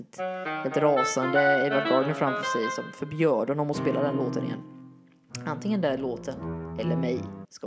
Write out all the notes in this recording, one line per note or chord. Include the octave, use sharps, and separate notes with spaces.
F#3
D#3
D#3
A4
F4
F#5
A3
E4
C#3
G#3
C5
C5
C3 D#3 F3
B2
A#1
E2
E3
G2